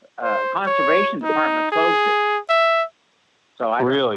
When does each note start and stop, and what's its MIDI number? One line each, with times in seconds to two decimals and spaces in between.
0.23 0.54 72
0.66 1.13 73
1.23 1.67 63
1.72 2.39 68
2.49 2.83 76